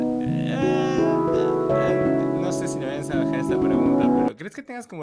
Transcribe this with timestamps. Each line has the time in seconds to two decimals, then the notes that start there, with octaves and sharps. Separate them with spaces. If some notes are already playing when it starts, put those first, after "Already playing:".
Already playing: B3 D#4
0.26 C#3 E3 A3
0.62 D#4 F#4
0.98 E4 G#4
1.28 B4
1.34 F#4 A4
1.70 C#3 G#3 C#5 E5
1.88 D#4 F#4
2.01 D#4
2.05 C#4 E4
3.13 D#3 G#3 C#4 E4
3.49 D#4 F#4
3.62 C#4 E4
3.73 B3 D#4
3.86 C#4
4.03 B3